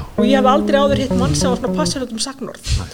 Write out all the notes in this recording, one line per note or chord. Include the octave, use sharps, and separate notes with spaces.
G#3
F#3
D3
F#3
F#3
F3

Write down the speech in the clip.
og ég hef aldrei áður hitt mann sem var svona passir um sagnorð.